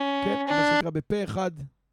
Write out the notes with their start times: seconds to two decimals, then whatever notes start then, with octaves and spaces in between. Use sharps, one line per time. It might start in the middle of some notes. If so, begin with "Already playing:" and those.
Already playing: C#4
0.47 D4